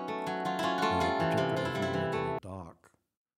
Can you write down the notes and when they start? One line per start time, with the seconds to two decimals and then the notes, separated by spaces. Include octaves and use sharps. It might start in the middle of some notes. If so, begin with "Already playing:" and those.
Already playing: F#3 B3 C#4 D#4 E4
0.08 A3
0.27 F#3
0.45 F#3 F4
0.59 C#4 E4 F4
0.78 A3 F4 F#4
1.00 G3 F4
1.20 E3
1.38 C3
1.57 C3 F4
1.65 E4
1.75 G3
1.82 E4
1.94 E3
2.13 A3